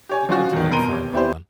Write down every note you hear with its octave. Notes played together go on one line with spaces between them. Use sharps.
G4 C#5 G#5
F3 C#4 F4 F#4
E2 D#3
F2 B2 A#4 C6 D#7 G7
G4 C#5
B3 C4 E4 G4 B4 C5